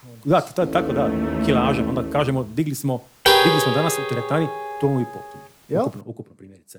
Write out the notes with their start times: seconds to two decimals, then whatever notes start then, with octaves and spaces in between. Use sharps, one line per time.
0.62 A1 D#2 A3
3.26 G4 G#4 A#4 B4 C#5 G5